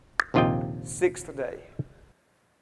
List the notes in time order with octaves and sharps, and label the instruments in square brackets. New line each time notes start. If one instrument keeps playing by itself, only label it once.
[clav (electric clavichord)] A#1 D#2 C3 F4 D#5 G5